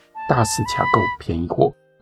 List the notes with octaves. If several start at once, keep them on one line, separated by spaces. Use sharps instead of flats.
A5
B5